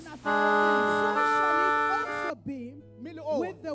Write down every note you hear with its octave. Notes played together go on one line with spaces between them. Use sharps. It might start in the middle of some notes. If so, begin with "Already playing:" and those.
G#3 D4 G#4
D4 A4 D5
D4 G#4 D5 F5